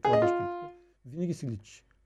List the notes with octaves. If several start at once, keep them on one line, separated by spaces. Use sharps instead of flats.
G#4
D#5
F4